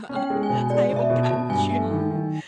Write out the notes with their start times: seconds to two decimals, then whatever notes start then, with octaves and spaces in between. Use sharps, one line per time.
0.09 C#4
0.16 G5
0.30 G#3
0.43 G#5
0.49 B2
0.70 G#3 D5
0.89 B2
0.96 E5
1.10 B2
1.23 A5
1.30 B2
1.49 G2 G#5
1.70 A3
1.91 D#3
2.11 D#3